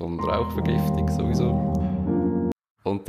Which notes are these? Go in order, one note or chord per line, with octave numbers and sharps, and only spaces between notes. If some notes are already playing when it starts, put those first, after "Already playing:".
E1 A#5 C6
D#2 D#3 G3
E1
D#2 D#3 G3
F#2
C#3 F3 A#3 D4